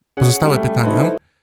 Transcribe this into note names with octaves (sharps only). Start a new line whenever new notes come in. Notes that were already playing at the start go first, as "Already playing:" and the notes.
C#4 G#4 F#5
G3 A3
D#4 E4 F#4 A4 B4 C5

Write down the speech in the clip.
pozostałe pytania